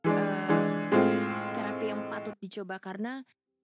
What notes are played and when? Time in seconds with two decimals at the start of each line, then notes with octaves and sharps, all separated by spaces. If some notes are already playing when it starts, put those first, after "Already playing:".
0.04 E3 G#3 D4
0.49 E3 G#3 D4
0.92 A2 G#3 C4 F4